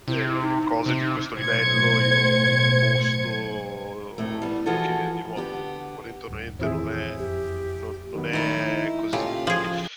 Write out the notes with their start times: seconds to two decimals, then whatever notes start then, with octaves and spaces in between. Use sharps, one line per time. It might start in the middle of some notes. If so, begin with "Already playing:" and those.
0.08 C3 E4
0.42 D#4
0.86 C3
1.37 B1 A2 C5 G#6 C#7
4.18 F2 A2 A3
4.42 G3 B3
4.66 E3 F3 F4 F#4 G#4 A4
5.36 D3 B3 G4
6.28 D1 G2
6.59 E2 A2 D#3 C4 E4 G#4
7.18 F#1 F2 G4
8.15 D#3 F#3 B3
8.33 D#3 F3 A3 D#4 E4
9.13 C#3 F4 G4 A4
9.47 F3 G#4